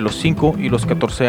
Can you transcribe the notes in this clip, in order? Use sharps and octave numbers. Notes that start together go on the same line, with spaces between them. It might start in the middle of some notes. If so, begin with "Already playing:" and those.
E3
G2
E3
G3
A#1
E2